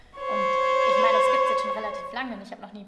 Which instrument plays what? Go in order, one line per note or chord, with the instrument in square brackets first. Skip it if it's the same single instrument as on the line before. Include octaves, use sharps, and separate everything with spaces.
[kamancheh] C5 C#5